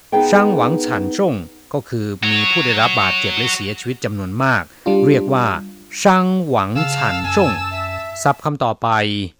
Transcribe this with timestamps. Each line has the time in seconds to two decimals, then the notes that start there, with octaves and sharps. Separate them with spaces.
0.12 B3 D#4 G#4 B4 G5
2.23 F#4 C#5
4.86 G3 D4 F4
6.75 C#3 F5 A5 E6
7.24 F#2 G#5
7.71 E5